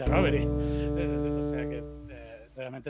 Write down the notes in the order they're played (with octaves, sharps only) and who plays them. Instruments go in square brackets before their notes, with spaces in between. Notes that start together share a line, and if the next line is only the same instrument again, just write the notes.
[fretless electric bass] B1 [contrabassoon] D3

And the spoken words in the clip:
a robbery. Eh, o sea que eh, realmente